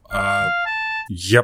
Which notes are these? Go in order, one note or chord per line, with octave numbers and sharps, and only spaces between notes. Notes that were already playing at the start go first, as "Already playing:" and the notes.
F5
A5